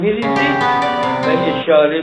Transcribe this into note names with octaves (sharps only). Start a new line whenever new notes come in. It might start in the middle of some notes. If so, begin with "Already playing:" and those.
C#3
G4
B3
D5
C3
C4